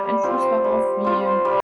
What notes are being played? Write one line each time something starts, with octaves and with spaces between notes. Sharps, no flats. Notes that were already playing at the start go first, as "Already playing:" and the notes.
Already playing: G3
C4 F4
G3
C4 F4
G3